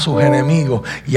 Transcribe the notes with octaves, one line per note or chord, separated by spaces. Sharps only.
D4 B4